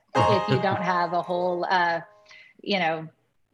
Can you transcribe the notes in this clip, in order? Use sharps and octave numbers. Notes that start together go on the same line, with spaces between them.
G#4 C5 D#5 A#5 C#6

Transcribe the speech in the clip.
if you don't have a whole uh, you know